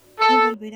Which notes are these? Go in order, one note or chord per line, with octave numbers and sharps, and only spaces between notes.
A4